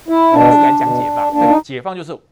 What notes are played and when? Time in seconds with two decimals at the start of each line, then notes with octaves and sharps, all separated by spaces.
0.08 E4
0.33 B2 D4
0.82 B2
1.32 A#2 D4
1.48 D#4